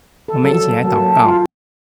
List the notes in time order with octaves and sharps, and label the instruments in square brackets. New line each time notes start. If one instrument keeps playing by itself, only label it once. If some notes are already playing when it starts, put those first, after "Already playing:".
[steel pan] A4
F#3 A4
[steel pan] F#3 A#3 [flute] A5
[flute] F4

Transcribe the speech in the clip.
我们一起来祷告：